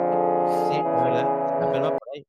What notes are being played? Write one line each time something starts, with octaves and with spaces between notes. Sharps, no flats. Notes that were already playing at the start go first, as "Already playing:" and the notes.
Already playing: F2 D3 F3 G#4
E2 C#3 E3